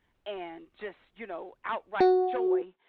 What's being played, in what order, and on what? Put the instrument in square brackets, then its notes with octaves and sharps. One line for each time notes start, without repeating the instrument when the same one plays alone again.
[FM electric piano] F#4